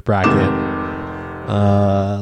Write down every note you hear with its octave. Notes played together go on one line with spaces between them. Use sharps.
F1 G#2 C3 D#3 D6 E7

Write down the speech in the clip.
bracket. Uh